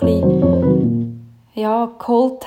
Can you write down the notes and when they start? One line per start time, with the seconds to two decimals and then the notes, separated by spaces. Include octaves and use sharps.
0.02 F2 C#5
0.23 C3 D#3 F#3 C5
0.42 F2 C#5
0.53 C5
0.62 C3 D#3 F#3 B4
0.83 A#2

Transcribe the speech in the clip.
bisschen, ja, geholt